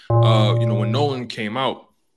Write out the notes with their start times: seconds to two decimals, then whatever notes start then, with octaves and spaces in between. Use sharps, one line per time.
0.10 A#2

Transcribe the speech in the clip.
Uh, you know, when Nolan came out,